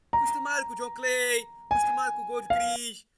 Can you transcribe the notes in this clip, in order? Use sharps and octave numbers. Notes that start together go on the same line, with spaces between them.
A#5
G#5
F5